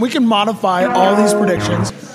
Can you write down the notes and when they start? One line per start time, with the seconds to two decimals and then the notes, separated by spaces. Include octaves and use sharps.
0.80 B3 F4
1.02 G#3
1.56 G#2
1.71 A2